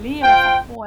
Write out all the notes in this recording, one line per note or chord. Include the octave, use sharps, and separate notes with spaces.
F4 C5 G5